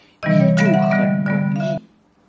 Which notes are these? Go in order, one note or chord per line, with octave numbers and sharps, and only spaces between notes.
C3 E3 G3 B3 D#5
C#5
D3 G3 B3 F5
E5
F#5
E5
D3 G3 B3 D#5
D3 G3 B3 D5
F5
D3 E5